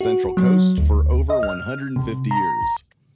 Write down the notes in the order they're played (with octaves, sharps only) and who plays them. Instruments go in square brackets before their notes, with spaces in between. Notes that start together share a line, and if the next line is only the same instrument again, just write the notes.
[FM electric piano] F#4
F#3
D2
D#5
F6
C3
A#5